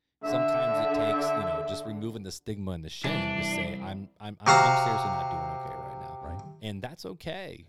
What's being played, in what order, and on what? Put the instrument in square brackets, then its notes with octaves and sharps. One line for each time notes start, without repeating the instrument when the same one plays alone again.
[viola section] D3 [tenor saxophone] E5
[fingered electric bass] C3 G3 [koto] E3 [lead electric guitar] D4 [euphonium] E4
[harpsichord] C3 F#4 F5 A#5